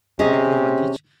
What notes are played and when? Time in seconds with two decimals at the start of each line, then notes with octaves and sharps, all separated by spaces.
0.19 C3 C#4 G#4 D#5